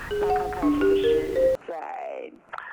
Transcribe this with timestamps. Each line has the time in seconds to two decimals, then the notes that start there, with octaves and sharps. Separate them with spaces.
0.11 G#4
0.30 F#5
0.62 D4
0.81 G4
1.04 A#4
1.36 C5